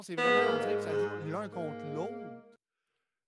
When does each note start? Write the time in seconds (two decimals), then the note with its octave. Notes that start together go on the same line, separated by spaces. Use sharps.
0.17 B3
0.25 G#2
0.40 A#3
0.57 G#2
0.89 G#2
1.21 G#2
1.52 A#3
1.84 G#3